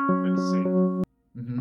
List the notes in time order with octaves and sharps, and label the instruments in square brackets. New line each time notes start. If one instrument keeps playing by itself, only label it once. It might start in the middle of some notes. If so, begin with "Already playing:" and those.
Already playing: [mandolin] C#4
[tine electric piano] F#3
F#3
F#3